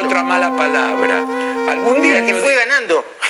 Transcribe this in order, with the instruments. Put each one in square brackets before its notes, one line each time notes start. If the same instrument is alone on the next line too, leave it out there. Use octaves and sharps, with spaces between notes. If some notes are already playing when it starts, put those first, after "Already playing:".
Already playing: [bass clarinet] C4
[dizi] C5
B4
A#4
B4
A#4
A#4
B4
A#4
A#4
[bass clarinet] C#4 [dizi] A#4
[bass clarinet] A#3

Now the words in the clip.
es otra mala palabra. Algún día De la que fui ganando.